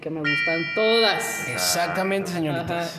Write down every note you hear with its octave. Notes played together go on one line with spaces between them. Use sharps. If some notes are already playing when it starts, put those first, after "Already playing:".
F6 A#6 B6 D7 F7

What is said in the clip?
que me gustan todas. Exactamente, señoritas.